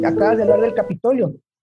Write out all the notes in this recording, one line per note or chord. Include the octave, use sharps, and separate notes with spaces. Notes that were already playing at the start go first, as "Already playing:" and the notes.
Already playing: A2 E3 B3
A4
D5
B4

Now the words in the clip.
Acabas de hablar del Capitolio.